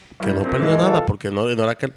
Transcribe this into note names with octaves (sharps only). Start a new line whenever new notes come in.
C2 G3
A#2 C4
F#2 E3 G#3
F4 A4